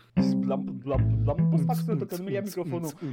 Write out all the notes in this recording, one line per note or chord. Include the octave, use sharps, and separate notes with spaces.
F#3 G3 C4
A#1 A2
E3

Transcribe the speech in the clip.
Just blump, blump, blump. Nu poți fac sunetul că nu mi ia microfonul.